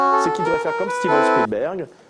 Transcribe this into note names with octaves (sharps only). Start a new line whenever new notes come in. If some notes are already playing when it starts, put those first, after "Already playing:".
Already playing: C#4 F#4
A4
A4
A#4
A#4
B4
C4 E4 A4